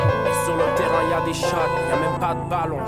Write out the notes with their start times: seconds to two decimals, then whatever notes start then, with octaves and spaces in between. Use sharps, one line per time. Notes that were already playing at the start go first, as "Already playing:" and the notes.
Already playing: B4 C#5
0.09 C5
0.25 B4 C#5
0.59 C5 D5
0.67 B4 C#5
0.76 C5
0.84 B4
0.93 C5
1.43 C5
1.60 B4
1.77 B4
1.93 C5